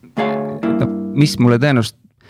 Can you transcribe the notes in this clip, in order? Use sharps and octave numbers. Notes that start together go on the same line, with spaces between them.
D2 A3 G#4 C#5 F5
G2 A#3 E4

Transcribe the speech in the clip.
et noh, mis mulle tõenäoliselt,